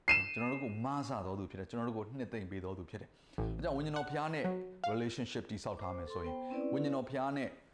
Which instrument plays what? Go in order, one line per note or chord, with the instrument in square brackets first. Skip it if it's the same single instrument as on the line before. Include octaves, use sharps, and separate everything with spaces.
[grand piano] C7 D#7 E7
[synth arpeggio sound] A1
F#5
F#3
F5
[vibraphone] C5 D6
A4 C6
B3 C5 G5
C4 C#4 E4 B4 D5